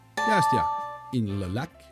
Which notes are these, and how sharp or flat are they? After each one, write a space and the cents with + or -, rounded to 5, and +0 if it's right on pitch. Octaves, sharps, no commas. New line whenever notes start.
D5 +0 A5 +0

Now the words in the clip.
Juist ja, in Le Lac